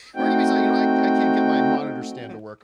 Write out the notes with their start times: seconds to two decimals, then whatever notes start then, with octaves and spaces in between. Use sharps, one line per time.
0.16 A3 C4 D#4 F#4 G5